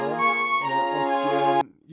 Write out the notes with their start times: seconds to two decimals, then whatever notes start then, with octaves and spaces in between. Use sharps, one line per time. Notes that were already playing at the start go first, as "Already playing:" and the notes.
Already playing: A#3 F4 G#4
0.21 C#6
0.65 C#4 F4 G#4 A#5
1.11 G#5